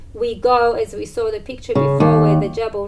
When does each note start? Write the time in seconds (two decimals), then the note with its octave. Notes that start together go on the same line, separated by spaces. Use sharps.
1.75 C#3
2.00 D#2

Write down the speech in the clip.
we go, as we saw the picture before, where the Jabal